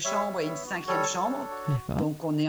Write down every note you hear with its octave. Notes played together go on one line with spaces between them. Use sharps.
G3 C#5 E5
G3
B3
F#4
G3 A4 C#5
G3
D4
F#4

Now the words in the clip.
chambre et une cinquième chambre. Donc, on est